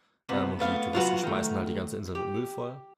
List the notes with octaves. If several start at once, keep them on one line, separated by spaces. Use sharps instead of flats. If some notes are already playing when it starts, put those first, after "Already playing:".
C#2 C3 B3
A3 B3 F5
F#3 F4 F#4 B4
D#3 A3
G4